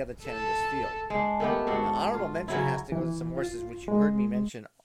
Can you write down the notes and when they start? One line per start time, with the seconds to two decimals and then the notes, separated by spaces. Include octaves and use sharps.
0.23 A4
1.10 G#3 D4
1.40 D#3 A3 B3 G4
1.67 G#2 D4 F#4 A4
2.14 F4
2.48 C#3 F#3 E4
2.92 E3
3.37 F4
3.88 G#3